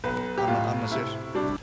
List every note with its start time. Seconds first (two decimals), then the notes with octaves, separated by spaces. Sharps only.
0.04 B1 B4
0.38 G4
0.48 A2 F4
0.91 C3 E4
1.35 G3 D4